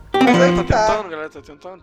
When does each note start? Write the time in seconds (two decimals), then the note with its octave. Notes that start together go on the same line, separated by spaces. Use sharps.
0.14 G4
0.21 C4
0.27 B3
0.34 F3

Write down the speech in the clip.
mas galera aí tá, tá tentando, galera tá tentando.